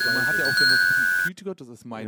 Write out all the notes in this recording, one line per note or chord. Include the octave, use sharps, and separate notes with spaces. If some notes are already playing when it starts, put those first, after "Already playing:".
Already playing: F#6 G#6
G6
F#6
G6